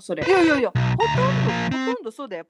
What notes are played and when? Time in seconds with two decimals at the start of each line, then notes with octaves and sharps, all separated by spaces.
0.23 B4 C5
0.75 B1
1.00 D2 A#5
1.15 C3 F#3
1.48 F3 A#3
1.71 C4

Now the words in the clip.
それい。やいやいや、ほとんど、ほとんどそうだよ。